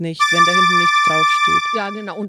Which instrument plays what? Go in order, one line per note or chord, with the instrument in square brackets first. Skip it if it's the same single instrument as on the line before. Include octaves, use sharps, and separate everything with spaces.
[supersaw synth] D6 A6